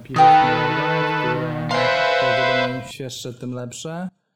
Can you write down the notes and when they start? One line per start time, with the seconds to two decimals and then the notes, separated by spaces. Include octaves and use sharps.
0.16 D#3 A4 B4 G5 D#6
1.71 B4 C5 E5 F5 G#5 C6